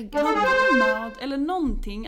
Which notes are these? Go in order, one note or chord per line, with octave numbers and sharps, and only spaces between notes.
D4
A4
G#4
C5